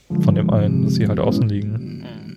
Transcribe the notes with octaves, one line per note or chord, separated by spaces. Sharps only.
F#2 D3 F3 G#3
A2 E3 G#3 B3 C#4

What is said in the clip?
Von dem einen, dass sie halt außen liegen.